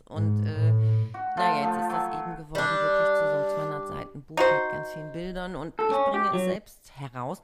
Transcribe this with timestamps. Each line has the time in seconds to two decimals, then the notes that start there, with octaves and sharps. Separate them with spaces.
0.15 G#2
0.52 A2
1.14 F#4
1.37 F3 A3 F4
1.62 F3 A4
1.90 F#3
2.55 G3 D4
4.37 D#4 F#4 C5
5.79 A4
5.92 C#4
6.14 G4
6.33 F#3